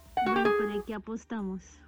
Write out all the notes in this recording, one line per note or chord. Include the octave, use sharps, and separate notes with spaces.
F#5
F#4
G4
G#4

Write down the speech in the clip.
Bueno, pero ¿y qué apostamos?